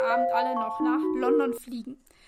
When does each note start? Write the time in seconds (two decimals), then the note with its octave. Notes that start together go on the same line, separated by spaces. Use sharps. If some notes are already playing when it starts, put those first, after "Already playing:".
Already playing: C5
0.10 F5
0.34 A5
0.57 C#6
0.80 D#4
1.03 F#4
1.26 A#4